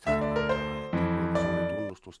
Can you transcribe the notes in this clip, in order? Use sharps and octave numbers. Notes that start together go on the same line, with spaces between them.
D2 D3 E5
D5
A#4
C5
F2 E3
D5